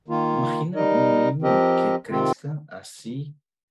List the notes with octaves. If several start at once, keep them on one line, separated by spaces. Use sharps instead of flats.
D#3 A#3 F4
G3 D#4 A#4 D#5
F3 C4 G4 A#4 D#5
C3 D#3 C4 F4